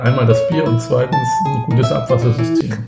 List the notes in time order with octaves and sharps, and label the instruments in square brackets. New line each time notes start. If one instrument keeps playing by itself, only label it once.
[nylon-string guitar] E5
C#5
F#3
E4
B2
A5
G#4
D#3
E5
F4
D3
E3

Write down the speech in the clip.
Einmal das Bier und zweitens ein gutes Abwassersystem.